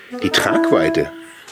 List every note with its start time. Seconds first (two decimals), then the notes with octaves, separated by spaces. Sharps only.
0.12 B3
0.21 A4
0.30 D#4
0.39 D4
0.49 E4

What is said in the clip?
die Tragweite,